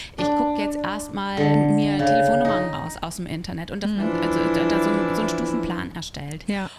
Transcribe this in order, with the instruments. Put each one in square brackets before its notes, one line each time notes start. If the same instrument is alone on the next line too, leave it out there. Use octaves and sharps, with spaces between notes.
[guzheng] D4
D3
C#3
D#4
[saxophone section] E3 F3 D4 E4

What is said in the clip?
Ich gucke jetzt erstmal mir Telefonnummern raus aus dem Internet und dass mhm. man also, da, so, ein, so einen Stufenplan erstellt. Ja.